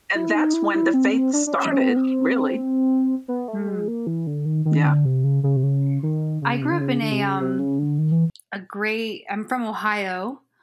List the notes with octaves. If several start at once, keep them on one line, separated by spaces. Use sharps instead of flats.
E4
D#4
E4
E4
C4
C4
D4
D4
C#4
C#4
C4
B3
C4
B3
A3
G#3
A#3
E3
D3
D#3
D#3
D3
C3
C#3
C#3
C3
C#3
D#3
C#3
C3
D3
C#3
D3
C3
C#3
C3
C#3
D3
D#3
E3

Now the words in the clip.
And that's when the faith started, really. Hmm. Yeah. I grew up in a um a great I'm from Ohio.